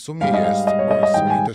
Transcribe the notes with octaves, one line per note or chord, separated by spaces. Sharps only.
G#2 G3 F5
D#5
F5
D#5
C#5
D#5
D#5
G#2 D#3 G3 G5
G#5